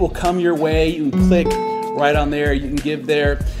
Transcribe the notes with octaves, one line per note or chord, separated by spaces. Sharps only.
F#3
A4